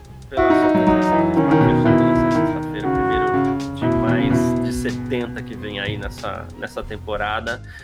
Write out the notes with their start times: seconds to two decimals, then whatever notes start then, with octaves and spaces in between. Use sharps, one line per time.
0.37 E4 F#4
0.50 D#4
0.63 D#4
0.75 F#3
0.87 F#3 D#4
1.12 E3
1.36 D#3 C#4
1.44 C#3
1.51 D#3
1.61 B2
1.85 B2 E4
2.35 D#3
2.84 C#3 F#4
3.34 C#3
3.82 B2 E4
4.07 B2
4.19 C#3
4.30 B2 E4